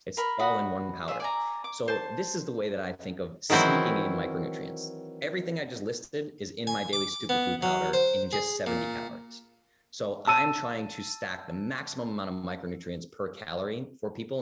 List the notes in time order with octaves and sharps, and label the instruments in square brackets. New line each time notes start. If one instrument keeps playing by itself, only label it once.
[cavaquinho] A#4 B5
F#4 B5 D#6
F4 G#4 E5
D5 G#5 A#5
D6
C5 A5
[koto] D#3 E3 F#3 C4 E4
[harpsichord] G#5
D6
B3
F#3
C5
G#4
A#2
[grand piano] A5 E6 D#7